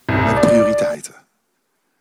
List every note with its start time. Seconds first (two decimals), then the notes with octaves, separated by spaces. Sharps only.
0.09 C2
0.37 D5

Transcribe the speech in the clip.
mijn prioriteiten.